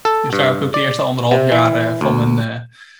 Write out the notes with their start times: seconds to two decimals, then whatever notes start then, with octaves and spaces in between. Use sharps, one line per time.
0.05 A4
0.33 G2
0.74 D5
1.31 C3
1.52 E3
2.01 D2